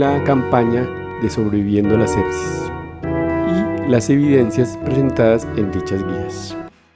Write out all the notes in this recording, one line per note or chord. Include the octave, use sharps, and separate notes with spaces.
B4
F#2 C#3 E3 F#4 A#4
F#2 C#3 E3
E2 D3
E2 D3 F#4 A#4
E2 C#3 E3
E2 C#3 E3 E4 G4
G2 E3
G2 E3 E4
E2 D3 E4
E2 D3 F#4
E4
F#4
G2 E3
E4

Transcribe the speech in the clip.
la campaña de sobreviviendo a la sepsis y las evidencias presentadas en dichas guías.